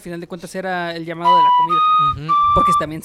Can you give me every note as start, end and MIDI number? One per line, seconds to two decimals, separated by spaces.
1.24 1.64 83
1.69 2.10 87
2.28 2.78 86